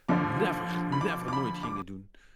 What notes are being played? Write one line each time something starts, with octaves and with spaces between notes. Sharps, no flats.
D#2 D3 F3 D6
B5
D6
D6
B5
D6